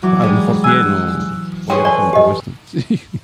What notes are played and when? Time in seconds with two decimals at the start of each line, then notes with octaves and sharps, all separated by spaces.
0.02 E3 F#3 D6
0.22 G3 G#3
0.64 G#5 E6 F#6
1.70 F#3 C#4 G#4 B4 C5 G5
1.85 A4 B4 D5 G#5
2.13 G4 D#5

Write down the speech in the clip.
A lo mejor 100 o... Voy a bajar un poco esto.